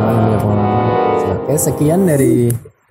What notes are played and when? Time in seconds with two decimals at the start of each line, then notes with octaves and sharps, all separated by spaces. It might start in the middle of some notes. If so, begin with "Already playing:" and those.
Already playing: E2 C3 F3 A#4
0.43 F3 G#3 B3 D4 F#4
0.88 B4
0.96 A#4
1.04 A4
1.12 A#4
1.33 E2 C3 D#3 G#3 C4
2.15 C#5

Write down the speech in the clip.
Nah, yang punya pengalaman itu bisa. Oke sekian dari